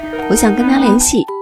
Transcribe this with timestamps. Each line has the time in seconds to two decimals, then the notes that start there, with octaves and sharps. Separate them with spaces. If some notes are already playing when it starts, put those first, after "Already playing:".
Already playing: D#4
0.13 A#4
0.36 A#4
0.58 B3
0.76 A#3
0.81 B3